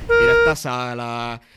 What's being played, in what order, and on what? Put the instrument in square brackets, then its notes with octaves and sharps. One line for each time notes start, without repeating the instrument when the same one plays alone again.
[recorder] A#4